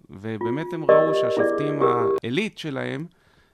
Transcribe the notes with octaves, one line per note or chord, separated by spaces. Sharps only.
F4
G4 A#4 D5 D#5
E4 G#4 D5
G4 A#4